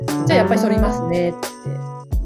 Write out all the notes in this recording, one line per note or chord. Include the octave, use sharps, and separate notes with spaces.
D3
E3
F#3
G3
A3
A3
B3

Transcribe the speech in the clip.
じゃあやっぱり剃りますねって